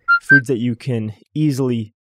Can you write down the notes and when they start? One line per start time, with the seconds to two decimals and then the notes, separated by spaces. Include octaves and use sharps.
0.08 F6
0.30 G6